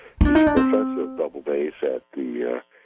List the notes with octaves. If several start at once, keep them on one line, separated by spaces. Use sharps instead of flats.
D#4
D4
D#4
D4
C4